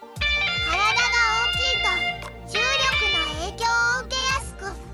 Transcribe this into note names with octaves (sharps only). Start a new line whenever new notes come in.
D5
G5
F5
G5
G5
F5
D#5
C5
D5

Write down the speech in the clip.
体が大きいと重力の影響を受けやすく